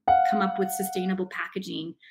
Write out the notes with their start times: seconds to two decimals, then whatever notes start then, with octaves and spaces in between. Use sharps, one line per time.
0.08 F5 F#5